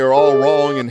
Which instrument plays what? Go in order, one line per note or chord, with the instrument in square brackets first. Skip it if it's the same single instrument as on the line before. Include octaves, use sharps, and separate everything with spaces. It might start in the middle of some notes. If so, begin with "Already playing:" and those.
[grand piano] G#4 [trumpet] D5